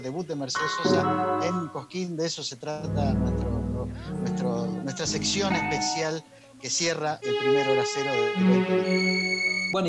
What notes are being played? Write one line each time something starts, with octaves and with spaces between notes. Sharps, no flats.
C6 C#6 F#6 A#6
G#2 D3 F#3
B5 C#6 E6
C2 G#2 E3 F#3 G#3 B3
D#3 F#3 A3
G1 D#3 G#3
D#4 F#5 A5
G#4
G#4
F#3
C#7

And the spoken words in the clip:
debut de Mercedes Sosa en Cosquín. De eso se trata nuestro, nuestro, nuestra sección especial que cierra el primer Hora Cero del 2021. Bueno,